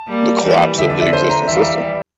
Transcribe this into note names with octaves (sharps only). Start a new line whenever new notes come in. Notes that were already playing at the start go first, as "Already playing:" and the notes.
Already playing: A5
G3 A#3
E3 G3
D3 F3 E5
D5
E5
C5
A#5
E3 G3 E5
F5
E5